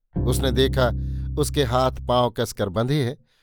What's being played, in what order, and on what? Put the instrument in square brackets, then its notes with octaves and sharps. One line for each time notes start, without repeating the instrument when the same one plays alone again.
[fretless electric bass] C2 G2 F3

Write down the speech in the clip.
उसने देखा, उसके हाथ पाँव कसकर बंधे हैं